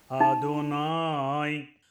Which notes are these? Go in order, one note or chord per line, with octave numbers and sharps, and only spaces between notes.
D#4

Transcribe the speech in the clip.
אדוני.